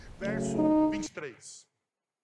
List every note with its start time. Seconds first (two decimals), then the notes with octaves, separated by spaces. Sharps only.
0.21 C#3 F#3 A3
0.54 D#4